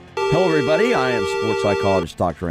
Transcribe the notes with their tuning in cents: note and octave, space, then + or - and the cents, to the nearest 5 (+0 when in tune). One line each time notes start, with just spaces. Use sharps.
G4 +0 A#4 -5 A5 -5